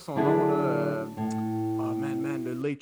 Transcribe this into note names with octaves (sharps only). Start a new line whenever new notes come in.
D3 F#3 D4 E4 F#4 G#4
A2